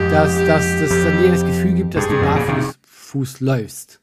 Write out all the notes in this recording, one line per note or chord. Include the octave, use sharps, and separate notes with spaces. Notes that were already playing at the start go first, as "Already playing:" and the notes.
Already playing: F2 G#2 G4
G4
F2 G4
G2 G#4
G2
F2 G#2
A#2 C#3
C3 D#3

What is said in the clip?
dass, dass, dass dann dir das Gefühl gibt, dass du barfuß Fuß läufst.